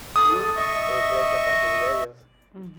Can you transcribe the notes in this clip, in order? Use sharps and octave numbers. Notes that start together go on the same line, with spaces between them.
A4 D#6
D#5 E5 C#6